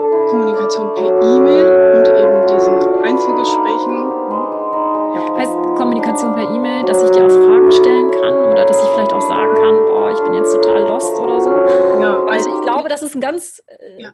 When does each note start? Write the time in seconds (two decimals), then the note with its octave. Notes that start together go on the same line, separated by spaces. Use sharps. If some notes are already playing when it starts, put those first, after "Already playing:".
Already playing: D4 A4
0.12 E4
0.33 F5
0.54 D5
0.75 A3
0.96 F#3
1.17 F#4
1.37 C#4
1.59 C#4
1.80 A3
2.00 A4
2.22 F4
2.43 F#4
2.63 D4
2.84 D4
3.06 B4
3.26 D#4
3.48 A#3
3.68 C5
3.89 G4
4.10 B3
4.31 G#3
4.52 G#3
4.73 D#4
4.95 G#3
5.15 F3
5.36 F3
5.57 B3
5.78 G4
5.99 D4
6.20 F5
6.41 C5
6.62 A#3
6.82 F#3
7.04 F#3
7.25 D#4
7.47 A4
7.66 E4
7.87 E4
8.09 C#5
8.30 C#4
8.51 A#3
8.71 G#4
8.93 E4
9.14 D4
9.35 A3
9.55 A3
9.76 G4
9.97 F4
10.18 D4
10.39 C#5
10.61 A#4
10.81 A3
11.02 F3
11.24 F#4
11.45 C#4
11.66 C4
11.87 G#3
12.07 G#3
12.29 D#4
12.49 G4